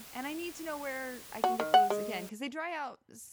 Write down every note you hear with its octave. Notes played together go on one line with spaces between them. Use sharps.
F#4
D#3
F#5
G#3